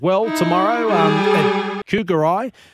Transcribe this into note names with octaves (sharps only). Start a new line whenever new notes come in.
D#4 E4
G3 G#4